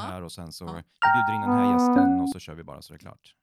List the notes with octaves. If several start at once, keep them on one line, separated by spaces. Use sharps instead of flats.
G5 A#5 F6
B3
C#4 F#5